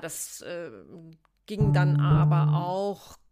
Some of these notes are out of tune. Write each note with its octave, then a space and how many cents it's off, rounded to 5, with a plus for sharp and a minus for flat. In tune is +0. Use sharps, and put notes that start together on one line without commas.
D3 -20
D3 +35